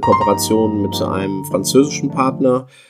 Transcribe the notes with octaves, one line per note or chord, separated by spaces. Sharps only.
G2 A#5
C6
A#5
F3 A#3 D#4 G4
G2
F3 A#3 D#4 G4
D3
F3 A3 D4
D3
F3 A3 D4
D#3